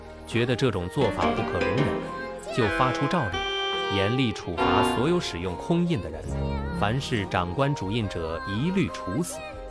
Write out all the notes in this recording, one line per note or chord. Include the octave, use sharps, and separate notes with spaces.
F#3 D4
G#2 F3 G3 G#3 A#3
G4
G#3 C4 G4 B4 C5
E3 G3 A3 C4 D#4
E3
G4
F#2 B2 F4
C#2
F3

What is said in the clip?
觉得这种做法不可容忍，就发出诏令，严厉处罚所有使用空印的人，凡是长官主印者一律处死，